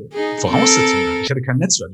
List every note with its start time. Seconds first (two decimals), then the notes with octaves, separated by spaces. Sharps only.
0.13 D#4 G#4
0.47 C4 A4 A#4